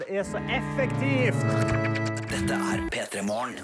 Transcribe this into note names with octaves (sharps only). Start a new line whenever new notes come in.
E2 D3 G#3
A#2 C#3
A2 E5
G3 E4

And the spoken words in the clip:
Det er så effektivt! Dette er P3 Morgen.